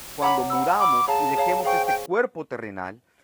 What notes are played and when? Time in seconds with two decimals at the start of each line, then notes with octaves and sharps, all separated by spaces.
0.22 C#5 F#5 A#5 B5 D6
0.50 F#5 B5 E6
0.79 F#5 B5 D6 E6
1.08 G#4 C#5 F5 A5 A#5
1.36 G#4 C#5 F5 A#5
1.65 G#4 C5 F5 G5 G#5 C#6
1.87 G5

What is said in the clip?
cuando muramos y dejemos este cuerpo terrenal,